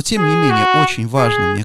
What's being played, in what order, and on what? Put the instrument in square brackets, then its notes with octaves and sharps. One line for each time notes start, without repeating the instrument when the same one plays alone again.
[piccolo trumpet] G#4
F#4
G#4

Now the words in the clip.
тем не менее очень важно, мне